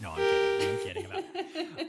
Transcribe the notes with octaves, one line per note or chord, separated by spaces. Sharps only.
G4 A#4